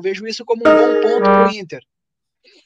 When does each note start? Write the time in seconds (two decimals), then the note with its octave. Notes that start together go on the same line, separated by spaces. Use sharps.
0.65 D#4 G#4 A#4
1.20 G3